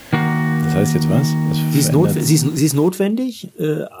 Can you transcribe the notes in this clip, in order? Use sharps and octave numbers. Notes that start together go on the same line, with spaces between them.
D#3 A#3 F#4